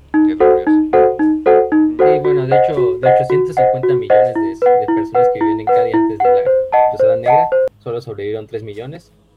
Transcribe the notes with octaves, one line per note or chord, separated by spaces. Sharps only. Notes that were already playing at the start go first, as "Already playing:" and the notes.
D#4
F#4 A4 C5 F#5
D#4
F#4 A4 C5 F#5
D#4
F#4 A4 C5 F#5
D#4
F#4 A4 C5 F#5
F#4
C5 D#5 F#5
F#4
C5 D#5 F#5
F#4
C5 D#5 F#5
F#4
C5 D#5 F#5
E4
B4 F#5
E4
B4 F#5
E4
B4 F#5
E4
B4 F#5
C5
D#5 F#5 A5
C5
D#5 F#5 A5
C5